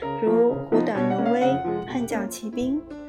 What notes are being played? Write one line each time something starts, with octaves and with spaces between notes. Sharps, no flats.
C#3 A#4
F3 A#3
C#3
F3 B3 D#4
B2 C#5
F#5
A#3 C#4
F5
C#3 F#5
F3 G#3
B2
A#3 C#4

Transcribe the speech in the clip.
如《虎胆龙威》《悍将骑兵》。